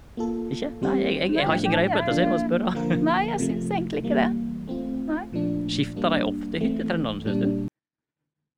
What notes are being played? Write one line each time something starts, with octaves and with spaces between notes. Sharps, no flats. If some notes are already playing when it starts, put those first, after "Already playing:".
A#3 F4 A4
E3 G3 C4 G4 C5
A2 F3 A3 D4 F4
F3 A#3 D4 F4 A4
D3 F3 A#3 F4 A#4
C3 F3 A3
E3 G3 A#3
A3 C4 F4
A#2 F3 A3 D4
G3 A#3 D4
E3 A3 C4
A#2 G3 D4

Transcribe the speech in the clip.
Ikke? Nei, jeg, jeg, jeg har ikke greie på dette, så jeg må spørre. Nei, jeg syns egentlig ikke det. Skifter de ofte hyttetrendene, syns du?